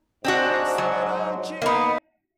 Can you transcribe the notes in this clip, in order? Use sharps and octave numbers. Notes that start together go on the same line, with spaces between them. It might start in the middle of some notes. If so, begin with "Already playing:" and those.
G#2 C4 D4 F#4
F#3
A#3 B3 D#4